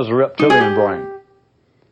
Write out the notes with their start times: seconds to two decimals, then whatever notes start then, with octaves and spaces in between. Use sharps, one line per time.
0.39 D#4
0.50 G#4
0.60 G4